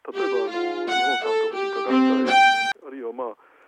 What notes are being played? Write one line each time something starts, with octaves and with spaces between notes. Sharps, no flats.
G4
F4
F#5
A4
G4
C4
G5